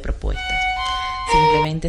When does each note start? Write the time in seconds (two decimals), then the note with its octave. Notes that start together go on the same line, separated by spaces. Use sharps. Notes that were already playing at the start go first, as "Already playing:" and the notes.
0.34 F#5
0.78 C6
1.28 A#4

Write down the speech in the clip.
propuestas simplemente